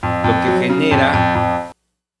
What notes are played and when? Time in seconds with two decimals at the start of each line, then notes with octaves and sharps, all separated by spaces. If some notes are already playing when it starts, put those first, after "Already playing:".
0.03 F2
0.24 F2
0.47 F#3
0.70 C#3
0.91 F2
1.14 F2
1.35 F2